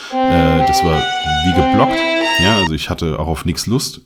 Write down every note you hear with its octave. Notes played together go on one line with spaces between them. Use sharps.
C4
G4
F#5
F#5
C4
E4
A#5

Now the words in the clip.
äh, das war wie geblockt. Ja, also ich hatte auch auf nichts Lust.